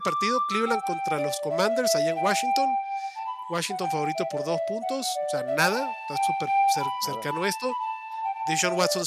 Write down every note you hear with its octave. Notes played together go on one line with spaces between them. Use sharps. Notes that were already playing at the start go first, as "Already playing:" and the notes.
Already playing: D6
E6
G5
G5
D5
E5
E5
G5
A5
B5
F#5
G5
E5
D5
E5
F#5
D5
E5
G5
A5
A5
G5
G5
A5
B5
B5
A5
A5
B5
A5
A5
G5
A5
G5
E5
D5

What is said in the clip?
partido. Cleveland contra los Commanders allá en Washington. Washington favorito por dos puntos. O sea, nada. Está súper cer- cercano esto. Deshaun Watson